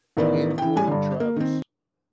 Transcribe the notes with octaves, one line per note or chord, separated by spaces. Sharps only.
A1 D#3 B3 A#4 D5
E3 G5
A2 G3 G#5
G2 D3
A#3
D#3 C4